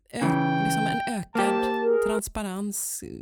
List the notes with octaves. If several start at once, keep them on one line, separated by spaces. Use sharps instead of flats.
C#3 E3 G5
A#3 G4 C5 A5
G#4 A#4